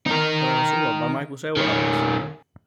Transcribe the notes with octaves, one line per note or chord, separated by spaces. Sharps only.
D#4 A#4
D#3 C#4